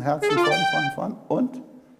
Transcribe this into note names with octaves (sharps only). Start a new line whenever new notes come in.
G#4
A4
F4
D5
G5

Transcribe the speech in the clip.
Herzen, von, von, von und